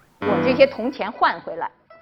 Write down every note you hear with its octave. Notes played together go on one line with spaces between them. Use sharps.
G2 E3 B3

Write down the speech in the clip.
我这些铜钱换回来。